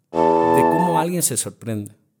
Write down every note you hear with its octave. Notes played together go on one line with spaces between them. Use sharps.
E2 A5